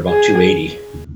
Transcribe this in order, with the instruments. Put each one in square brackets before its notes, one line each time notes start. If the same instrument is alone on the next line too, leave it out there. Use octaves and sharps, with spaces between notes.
[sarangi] G#4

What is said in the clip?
about 280.